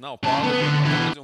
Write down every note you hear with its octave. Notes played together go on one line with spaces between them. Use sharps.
C#3 A5
B3
D3
B2 E3